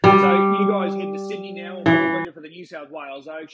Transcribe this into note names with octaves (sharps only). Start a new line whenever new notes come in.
G3
E3